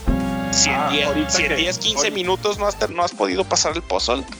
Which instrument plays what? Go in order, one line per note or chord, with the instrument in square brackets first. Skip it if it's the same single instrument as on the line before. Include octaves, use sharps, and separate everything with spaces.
[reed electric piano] B2 F3 G3 [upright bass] C4 [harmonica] C#4 F5 G#5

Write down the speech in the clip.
Si en 10, 15 ah, minutos no has, no has podido pasar el puzzle,